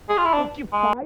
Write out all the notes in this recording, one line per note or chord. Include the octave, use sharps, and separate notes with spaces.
G#4
F4
E4
D4
G#3